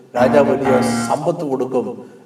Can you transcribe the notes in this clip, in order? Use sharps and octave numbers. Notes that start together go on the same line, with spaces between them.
D#2 A#2
D2 A#2